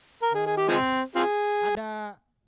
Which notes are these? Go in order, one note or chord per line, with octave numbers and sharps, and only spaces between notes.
A#4
G#4
G#4
G4
F3 G#3 C4
C4 F4 G#4